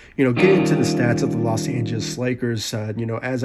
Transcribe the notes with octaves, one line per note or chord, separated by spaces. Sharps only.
D#3 G3 C#4 D4 F4 A#4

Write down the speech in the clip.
you know, getting into the stats of the Los Angeles Lakers, uh, you know, as